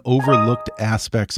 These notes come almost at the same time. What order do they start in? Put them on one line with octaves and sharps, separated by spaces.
G#5 A#5 D#5 D#6